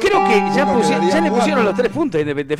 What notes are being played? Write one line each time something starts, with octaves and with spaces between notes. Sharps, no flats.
G3 G4 G#5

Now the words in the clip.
Creo que ya, pusi- le cuatro. pusieron los tres puntos a Independiente.